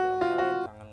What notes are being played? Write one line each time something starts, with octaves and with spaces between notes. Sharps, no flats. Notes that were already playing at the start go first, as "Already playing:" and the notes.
Already playing: F#4
F4
F#4